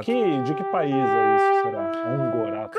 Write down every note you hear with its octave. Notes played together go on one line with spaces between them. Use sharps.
G4
G4
E4
E4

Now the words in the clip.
De, que, de que país é isso, será? Ongorato.